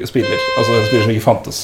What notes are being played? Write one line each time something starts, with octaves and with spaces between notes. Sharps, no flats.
C5 C6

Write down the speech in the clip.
spiller. Altså en spiller som ikke fantes.